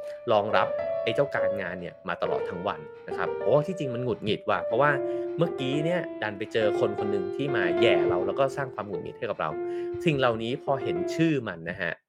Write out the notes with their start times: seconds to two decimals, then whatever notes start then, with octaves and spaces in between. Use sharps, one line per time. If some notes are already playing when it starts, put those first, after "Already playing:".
Already playing: D5
0.50 C#5
0.64 D5
0.79 E5
1.37 C#5
2.24 A#4
2.32 A4
2.39 A#4
3.11 G4
3.27 A#4
3.41 D5
4.56 D5
4.71 E4
4.86 F4
5.45 G4
5.58 F4
5.73 E4
6.61 F4
6.74 G4
6.87 F4
6.98 G4
7.48 F4
7.62 E4
7.77 F4
7.91 G4
8.05 A4
8.20 G4
8.93 A4
9.51 F4
10.67 G4
10.81 F4
10.96 E4